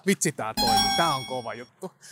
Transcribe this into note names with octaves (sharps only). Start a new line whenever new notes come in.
G#5
G5
C#6